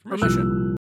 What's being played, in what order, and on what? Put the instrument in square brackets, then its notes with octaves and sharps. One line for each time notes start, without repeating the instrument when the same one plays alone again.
[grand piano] C2 A#2 F3 E6 F#6